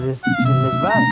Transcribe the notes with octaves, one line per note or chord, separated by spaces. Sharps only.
F#5
F5
E5
A#5